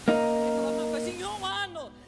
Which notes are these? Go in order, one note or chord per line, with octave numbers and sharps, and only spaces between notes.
A#3 D#4